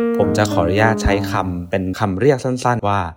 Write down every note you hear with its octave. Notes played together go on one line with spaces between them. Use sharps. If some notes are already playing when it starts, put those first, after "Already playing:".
Already playing: A#3
G#2
D4
G#3
G2